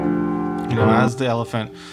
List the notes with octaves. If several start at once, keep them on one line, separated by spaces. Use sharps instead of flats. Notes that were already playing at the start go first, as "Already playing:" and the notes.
Already playing: D2 D3 F3
A2 G3 C4 G4 A#4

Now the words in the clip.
You know, as the elephant